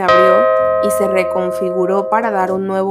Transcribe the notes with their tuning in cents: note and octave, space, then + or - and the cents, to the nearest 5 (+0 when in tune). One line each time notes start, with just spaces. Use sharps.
C5 +0 D#5 +30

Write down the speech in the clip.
abrió y se reconfiguró para dar un nuevo